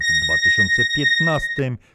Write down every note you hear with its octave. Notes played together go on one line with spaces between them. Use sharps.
A#6